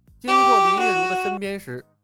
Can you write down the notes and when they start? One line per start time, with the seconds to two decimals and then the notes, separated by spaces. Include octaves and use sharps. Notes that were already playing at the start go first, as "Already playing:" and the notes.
0.28 G4
0.79 F#4